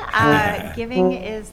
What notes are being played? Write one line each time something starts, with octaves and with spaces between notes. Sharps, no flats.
D3
F#3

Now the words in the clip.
Uh, giving is